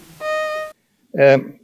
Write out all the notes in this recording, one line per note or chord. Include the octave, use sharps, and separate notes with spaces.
D#5